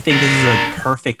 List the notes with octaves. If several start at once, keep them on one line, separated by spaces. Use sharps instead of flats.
D4 A#4